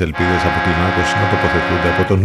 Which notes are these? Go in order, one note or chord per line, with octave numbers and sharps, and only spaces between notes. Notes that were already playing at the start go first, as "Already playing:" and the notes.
G#2 F3 C#4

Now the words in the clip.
ελπίδες αποκλιμάκωσης να τοποθετούνται από τον